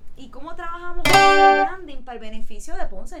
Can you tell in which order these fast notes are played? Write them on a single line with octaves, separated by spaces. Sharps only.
D4 F#4 G4